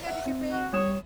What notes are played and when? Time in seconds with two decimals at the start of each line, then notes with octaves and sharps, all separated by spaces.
0.06 E5 F#5
0.25 C4
0.52 F#4
0.73 G3 C#5 D#6 E7